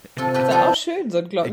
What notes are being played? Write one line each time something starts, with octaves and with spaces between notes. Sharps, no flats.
C3 F4 A4
G4 B4
F3 B3 D4 A4 C5